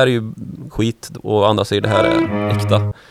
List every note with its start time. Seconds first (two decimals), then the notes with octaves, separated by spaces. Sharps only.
1.85 E4
2.27 G#2